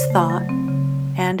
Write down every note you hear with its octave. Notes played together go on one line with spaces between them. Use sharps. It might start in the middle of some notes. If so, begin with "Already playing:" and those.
Already playing: C#3 C5 D5
A3
F#3
C4
C#3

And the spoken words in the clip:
thought, and